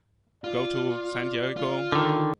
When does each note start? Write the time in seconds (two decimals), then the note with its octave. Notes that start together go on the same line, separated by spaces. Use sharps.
0.44 F4 D5
1.57 F4
1.92 D3 D#3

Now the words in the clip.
go to San Diego, San Diego.